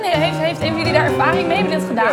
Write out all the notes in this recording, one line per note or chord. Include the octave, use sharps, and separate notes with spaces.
D#3
A2
B2
C3
G3
F#3